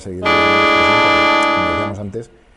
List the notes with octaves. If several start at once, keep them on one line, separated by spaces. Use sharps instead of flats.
A2 G#3 D4 G#4